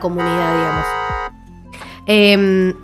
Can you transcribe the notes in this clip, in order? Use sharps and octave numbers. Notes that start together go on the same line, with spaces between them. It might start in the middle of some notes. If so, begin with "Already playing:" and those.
G#4 A#4 C5 F#5 A#5 B5